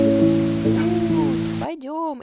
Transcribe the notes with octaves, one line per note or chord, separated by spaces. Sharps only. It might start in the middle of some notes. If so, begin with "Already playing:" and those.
Already playing: A2 C#4
E3
A2
E3